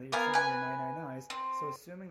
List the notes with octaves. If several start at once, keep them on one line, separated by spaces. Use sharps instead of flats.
B3 A#4 F5 G#5
B4 G#5
C4